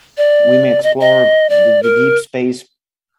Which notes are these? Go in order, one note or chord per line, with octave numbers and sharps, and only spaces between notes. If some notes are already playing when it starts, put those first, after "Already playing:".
D5
D#5
D#5
D5
A#4